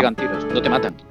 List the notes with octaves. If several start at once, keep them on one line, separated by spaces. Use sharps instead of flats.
D4 G#4
A3 A4
E3
E3 A4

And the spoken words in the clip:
pegan tiros. No te matan.